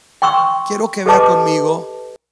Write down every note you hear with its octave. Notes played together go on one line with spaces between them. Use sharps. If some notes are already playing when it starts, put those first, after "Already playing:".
G5 C6 C#6 E6
G4 A4 B4 D#5 A5 D6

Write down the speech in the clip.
Quiero que vea conmigo